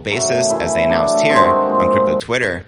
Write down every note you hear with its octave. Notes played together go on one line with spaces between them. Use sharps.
F#2 D#3 F#3 A3
C#3 E3 A3 E4
B2 F#3 A3 D4
G2 D#3 G#3 C4
F#4
A#2 F3 G#3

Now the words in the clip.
basis as they announced here on crypto Twitter.